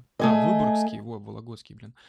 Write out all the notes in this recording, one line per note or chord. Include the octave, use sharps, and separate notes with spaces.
A3 G#4 D#5